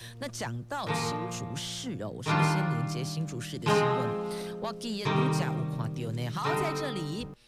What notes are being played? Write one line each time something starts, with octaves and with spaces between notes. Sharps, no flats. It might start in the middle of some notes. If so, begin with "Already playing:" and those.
Already playing: A#2
A#2 F3 A#3
D#3 G3 D4 F4
F3 G#3 C4
C3 D#3 G3 A#3
D3 G3 C4 D#4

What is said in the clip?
那讲到新竹市哦，我是不是先连接新竹市的新闻？哇，记耶都假我看到呢。好，在这里